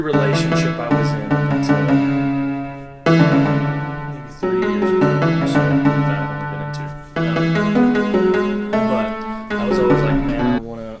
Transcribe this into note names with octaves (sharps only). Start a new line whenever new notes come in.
D3
E3
E3
D3
D3
C#3
D3
C#3
E3
D3
C#3
D3
F#3
G#3
F#3
D3
E3
C#3
D3
C#3
D3
E3
E3
G#3
B3
G#3
F#3
G#3
A3
G#3
F#3
D3
C#3
B2